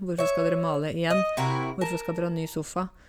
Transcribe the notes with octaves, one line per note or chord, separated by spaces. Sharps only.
C#5 E5
D#5
C3 E4 F#4 A#4
A#4 A5